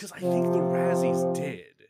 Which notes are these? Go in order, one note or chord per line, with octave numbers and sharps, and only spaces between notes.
C3 F3